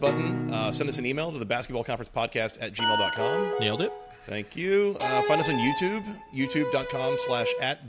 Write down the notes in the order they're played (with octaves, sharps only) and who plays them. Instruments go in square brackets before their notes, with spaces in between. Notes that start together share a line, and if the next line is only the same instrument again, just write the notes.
[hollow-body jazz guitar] B2 D#3 F#4
[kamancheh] A#5 F#6
G#4 B4
F#5
[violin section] G#4
A5
B4